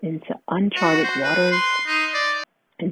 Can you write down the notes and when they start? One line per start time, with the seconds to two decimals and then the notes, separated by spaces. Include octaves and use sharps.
0.76 F#4
1.04 C5
1.23 B4
1.52 C6
1.87 D#4
2.14 D5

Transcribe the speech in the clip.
into uncharted waters, and